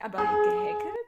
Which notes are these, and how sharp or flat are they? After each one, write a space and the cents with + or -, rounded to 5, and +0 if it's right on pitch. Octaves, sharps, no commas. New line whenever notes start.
G#4 +20